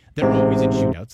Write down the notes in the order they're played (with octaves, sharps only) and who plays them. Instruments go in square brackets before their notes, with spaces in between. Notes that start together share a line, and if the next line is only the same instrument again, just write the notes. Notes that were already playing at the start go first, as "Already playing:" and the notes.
[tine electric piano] A1 G#2 C3